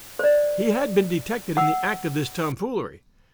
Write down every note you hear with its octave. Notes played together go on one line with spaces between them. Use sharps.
C5 D5
F#5 E6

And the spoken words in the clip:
He had been detected in the act of this tomfoolery,